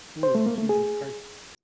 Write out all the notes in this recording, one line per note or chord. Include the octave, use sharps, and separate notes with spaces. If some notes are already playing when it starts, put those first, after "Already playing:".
C5
A3
A#3
A3
G#4